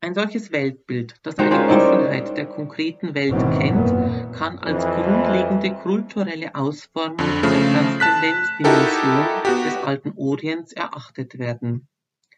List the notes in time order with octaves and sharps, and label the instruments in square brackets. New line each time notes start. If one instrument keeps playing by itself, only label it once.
[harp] G#3 D#4 F#4 G4 A#4 C5
C#4 F4 G4 G#4 C5
G3 D#4 E4 D5 D#5
C#4
[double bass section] G#1 B2 D#3 E3 F#3 C4
F#2 A#2 B3
[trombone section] F2 E3
[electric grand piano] F2 D3
C#3 F3 A3
A5 F#6 B6
D#4 E4 F#4 G4 A4 A#4
B3 F#4 G4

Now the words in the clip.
Ein solches Weltbild, das eine Offenheit der konkreten Welt kennt, kann als grundlegende kulturelle Ausformung der Transzendenzdimension des alten Orients erachtet werden.